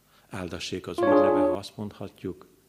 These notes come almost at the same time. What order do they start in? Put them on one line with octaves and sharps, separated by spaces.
F4 C#5 D4 G#4